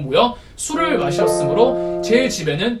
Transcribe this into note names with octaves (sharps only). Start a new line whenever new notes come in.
F3
A4 D#5